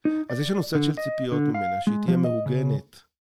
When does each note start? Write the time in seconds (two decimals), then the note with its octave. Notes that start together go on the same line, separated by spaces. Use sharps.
0.05 D#4
0.30 D5
0.75 D3
0.97 D#5
1.32 D3
1.55 F5
1.87 G#3
2.08 F3
2.24 D#5
2.46 C#3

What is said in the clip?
אז יש לנו סט של ציפיות ממנה, שהיא תהיה מהוגנת,